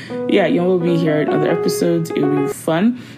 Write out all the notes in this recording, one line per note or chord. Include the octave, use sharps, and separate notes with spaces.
B3
B3
C#4
E4
F#4
G#4
G#4
F#4
G#4